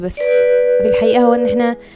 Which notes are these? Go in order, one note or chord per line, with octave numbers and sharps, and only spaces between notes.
B4 D5